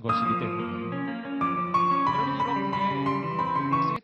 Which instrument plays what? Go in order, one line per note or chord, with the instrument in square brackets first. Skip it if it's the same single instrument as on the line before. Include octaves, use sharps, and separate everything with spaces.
[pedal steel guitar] A#3 [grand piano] D#6
[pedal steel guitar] F3
F3
A#3
F3
C#4
A#3
C#4
[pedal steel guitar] F3 [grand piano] D6
[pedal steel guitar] F3
[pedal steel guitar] F3 [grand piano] C#6
[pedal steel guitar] C#4
[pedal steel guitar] C#3 [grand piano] B5
[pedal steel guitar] C4
[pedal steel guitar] C#3 [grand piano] B5
[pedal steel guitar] G3
[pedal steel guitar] G3 [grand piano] B5
[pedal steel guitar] C#3
[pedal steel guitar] G3 [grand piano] C6
[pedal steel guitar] E3
[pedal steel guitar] C4 [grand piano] B5
[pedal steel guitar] C#3 [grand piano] C6
[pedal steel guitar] E3 [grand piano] C#6